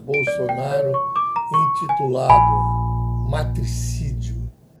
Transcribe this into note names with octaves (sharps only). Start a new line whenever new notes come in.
D7
D5
G5
C#5
C#6
D6
A#5
C#6
G#5
A#1 G#5 B5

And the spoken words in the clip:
Bolsonaro, intitulado Matricídio,